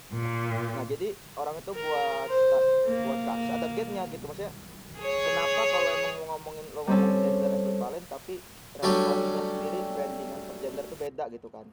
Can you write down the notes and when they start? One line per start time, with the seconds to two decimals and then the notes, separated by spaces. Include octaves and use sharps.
0.12 A#2
1.75 A#4
2.29 C5
2.87 A#3
4.99 G#4 C#5
6.87 G3 C4 C#4 A4
8.83 F#3 G3 A3 C#4 D4 G4